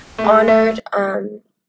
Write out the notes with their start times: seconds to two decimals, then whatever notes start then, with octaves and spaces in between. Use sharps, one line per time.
0.18 A3
0.24 G#3
0.48 A3